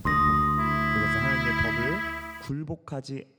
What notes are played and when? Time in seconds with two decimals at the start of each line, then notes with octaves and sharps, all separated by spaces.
0.05 D2 C6 D#6 A#6
0.58 E4